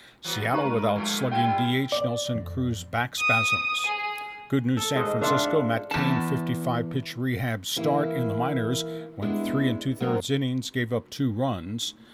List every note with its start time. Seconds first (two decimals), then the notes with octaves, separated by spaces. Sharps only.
0.24 E3 F#3 B3
0.53 G#3 D#4 G4 A#4 B4 A#5
0.95 A#2 F3 A3
1.32 G3 E4 F4 G5
1.92 D5
2.35 F2
3.19 D#6
3.87 G#4
4.77 A4
4.96 G#2 D#5
5.21 D4 F4 E5 F#5
5.91 E2 A5
7.76 E3 A#3 E4
9.22 G#3 B3 D4 E4
10.00 F#3 A#3 C4 D4 A#4 A#5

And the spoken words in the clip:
Seattle without slugging DH Nelson Cruz back spasms. Good news San Francisco, Matt Cain, 55 pitch rehab start in the minors, went three and two thirds innings, gave up two runs.